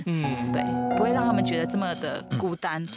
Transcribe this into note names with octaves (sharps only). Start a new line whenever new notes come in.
B2 G#5
B2
F#5
B3
F#3 F5
B2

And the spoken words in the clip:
嗯，对，不会让他们觉得这么的孤单。